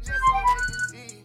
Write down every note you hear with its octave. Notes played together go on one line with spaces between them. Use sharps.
G6
C6
G5
B5
F#6